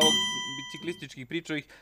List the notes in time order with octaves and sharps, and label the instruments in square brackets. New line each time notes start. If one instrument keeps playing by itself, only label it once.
[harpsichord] B5 [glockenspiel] G7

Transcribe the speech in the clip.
ovog biciklističkih priča, ovih